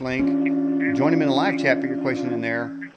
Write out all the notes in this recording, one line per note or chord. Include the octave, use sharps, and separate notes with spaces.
E3 C#4 D4 F4